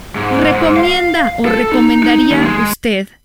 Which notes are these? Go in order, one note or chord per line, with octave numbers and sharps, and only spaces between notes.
G#2
G#2
F5
A4
D#4
D#4
D#2
G#3